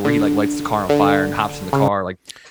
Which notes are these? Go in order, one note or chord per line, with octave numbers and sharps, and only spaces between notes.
D3
D3
C#3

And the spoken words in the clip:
where he like lights the car on fire and hops in the car, like